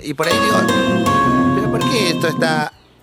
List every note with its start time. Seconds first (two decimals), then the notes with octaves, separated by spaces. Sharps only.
0.23 D#5
0.31 C2 C#5
0.50 A#2 F#3 A3
0.68 C2 C5
0.86 A#2 F#3 A3
1.06 C#2 C#5
1.24 C3 F3 C4 D#4
1.43 C#2
1.62 C3 F3 C4 D#4
1.81 C3 C5
2.00 F3 A#3 D#4
2.18 C3
2.37 F3 A#3 D#4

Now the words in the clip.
Y por ahí digo, ¿pero por qué esto está